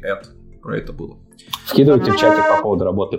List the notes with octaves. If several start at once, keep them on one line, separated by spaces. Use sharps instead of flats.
G3
F#3
G4
D#4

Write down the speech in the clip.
это, про это было. Скидывайте в чатик по поводу работы